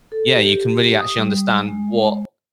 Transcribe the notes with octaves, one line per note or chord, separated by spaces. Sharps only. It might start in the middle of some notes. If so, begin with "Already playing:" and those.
A4
G4
D#6
G3
G#3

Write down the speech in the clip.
yeah, you can really actually understand what